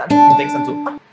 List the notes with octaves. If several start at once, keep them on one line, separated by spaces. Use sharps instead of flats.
D4
D4